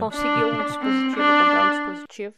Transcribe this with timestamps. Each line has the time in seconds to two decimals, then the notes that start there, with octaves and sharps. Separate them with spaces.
0.14 D4
0.82 C4
1.16 D4